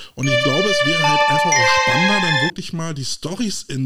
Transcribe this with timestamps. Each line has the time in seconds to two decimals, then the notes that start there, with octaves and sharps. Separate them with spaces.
0.23 D5 D7
1.04 A5
1.52 C5 C6 A#6 C7
1.86 G#5
2.17 A6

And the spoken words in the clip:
Und ich glaube, es wäre halt einfach auch spannender, dann wirklich mal die Stories in